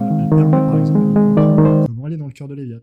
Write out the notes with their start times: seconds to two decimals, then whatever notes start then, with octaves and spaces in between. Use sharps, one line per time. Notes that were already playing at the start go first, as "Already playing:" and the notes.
Already playing: G#3 C4 F5
0.10 D#3
0.32 D#3
0.53 C4
0.74 D#3
0.95 G#3
1.16 G#3
1.37 D#3 D5
1.58 D#3
1.65 C5